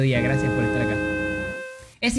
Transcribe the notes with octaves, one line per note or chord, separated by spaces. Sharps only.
C2 F#2 G3 D#4 G#4 C5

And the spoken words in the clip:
día, gracias por estar acá. Es